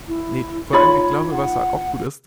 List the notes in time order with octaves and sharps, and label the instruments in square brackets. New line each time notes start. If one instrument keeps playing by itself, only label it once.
[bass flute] E4
[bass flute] D#4 [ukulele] F4 C#5 B5
[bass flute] F#5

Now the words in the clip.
Nee, vor allem, ich glaube, was halt auch gut ist,